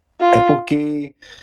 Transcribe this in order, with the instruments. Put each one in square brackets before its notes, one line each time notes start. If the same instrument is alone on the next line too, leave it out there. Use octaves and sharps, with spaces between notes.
[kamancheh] F4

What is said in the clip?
é porque